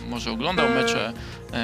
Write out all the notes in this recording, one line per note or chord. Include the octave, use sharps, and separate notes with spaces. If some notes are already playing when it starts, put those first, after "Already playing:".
A#3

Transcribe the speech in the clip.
może oglądał mecze